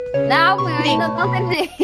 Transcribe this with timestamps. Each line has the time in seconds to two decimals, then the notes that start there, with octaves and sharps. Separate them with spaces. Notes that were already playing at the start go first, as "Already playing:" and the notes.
Already playing: B4
0.14 C#3 C#5
0.36 B5
0.58 B2 C#6
0.88 A2 A5
1.18 B2 B5